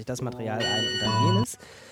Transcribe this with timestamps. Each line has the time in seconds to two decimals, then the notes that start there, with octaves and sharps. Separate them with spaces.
0.18 B2
0.60 F#6 A#6
1.05 A2 F#3 E5 B5 C#6